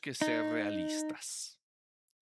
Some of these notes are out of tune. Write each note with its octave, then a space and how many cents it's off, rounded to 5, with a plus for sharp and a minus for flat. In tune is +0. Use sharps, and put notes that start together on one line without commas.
D#4 -15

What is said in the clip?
que ser realistas.